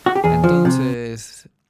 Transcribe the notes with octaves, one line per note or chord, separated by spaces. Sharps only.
F#4
G4
E2 G#4
F3
C3